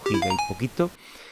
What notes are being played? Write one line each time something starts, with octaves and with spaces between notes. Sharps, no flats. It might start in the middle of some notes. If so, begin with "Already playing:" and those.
G4
E4
F5
A#5
G#5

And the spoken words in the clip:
giga y poquito